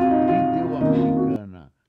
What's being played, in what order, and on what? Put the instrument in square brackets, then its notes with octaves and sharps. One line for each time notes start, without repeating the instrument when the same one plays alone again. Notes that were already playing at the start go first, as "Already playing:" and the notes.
Already playing: [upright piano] F2 F4 F#4
D#4
F4
F4
F2 D#3 A#3 C#4 D#4
F4
F#4